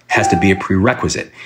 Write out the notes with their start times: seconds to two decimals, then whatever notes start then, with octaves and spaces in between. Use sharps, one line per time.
0.11 F#5
0.16 F4
0.21 G5